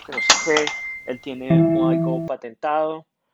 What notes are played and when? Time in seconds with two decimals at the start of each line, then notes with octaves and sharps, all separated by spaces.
0.17 C7
1.50 E3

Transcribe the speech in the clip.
Que no sé qué. Él tiene algo patentado.